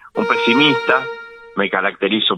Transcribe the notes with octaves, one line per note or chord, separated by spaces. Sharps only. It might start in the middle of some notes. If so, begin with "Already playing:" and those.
A#4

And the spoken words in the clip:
un pesimista, me caracterizo